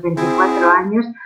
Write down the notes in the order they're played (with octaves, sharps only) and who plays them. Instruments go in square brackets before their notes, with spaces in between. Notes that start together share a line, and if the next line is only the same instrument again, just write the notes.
[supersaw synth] C4 [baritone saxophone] E4 [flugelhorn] G#4